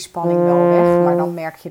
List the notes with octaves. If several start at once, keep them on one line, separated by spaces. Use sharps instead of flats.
F3